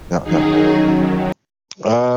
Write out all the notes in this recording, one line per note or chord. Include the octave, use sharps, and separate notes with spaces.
F#2 D#3 F#3 D#4 G#4